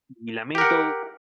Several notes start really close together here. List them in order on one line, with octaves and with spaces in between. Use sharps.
G4 A#4 F#5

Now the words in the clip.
Y lamento